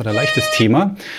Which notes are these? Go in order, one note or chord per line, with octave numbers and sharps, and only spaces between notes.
D#5